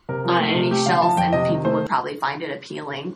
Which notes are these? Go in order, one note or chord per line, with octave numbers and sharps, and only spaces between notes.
C3 A#4
F3
A3
C3
A3 G4
D3 F5
F3 A5
F2 G5
C3 D#5
D#3
A3 C5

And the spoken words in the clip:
on Right. any shelf, and people would probably find it appealing.